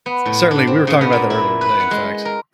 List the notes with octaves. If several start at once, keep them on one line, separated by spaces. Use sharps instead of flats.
B3
A2
D4
C4
C#3
B3
A#2
E4
B4
F#5
G#3
A#4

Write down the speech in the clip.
certainly we were talking about that earlier today. In fact,